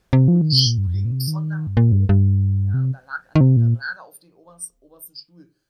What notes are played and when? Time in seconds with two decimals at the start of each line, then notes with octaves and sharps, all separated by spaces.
0.13 C3
0.28 F3
0.41 D#3
0.53 C3
0.66 A#2
0.78 G2
0.87 F2
0.94 G2
1.05 A#2
1.11 C3
1.28 D#3
1.67 G2
1.77 A#2
1.92 G2
2.09 G2
2.74 C3
3.35 D#3
3.41 C3
3.57 A#2